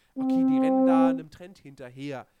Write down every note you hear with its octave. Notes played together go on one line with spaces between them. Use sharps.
C4